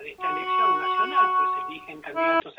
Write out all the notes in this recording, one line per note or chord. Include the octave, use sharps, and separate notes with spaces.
F#4
E4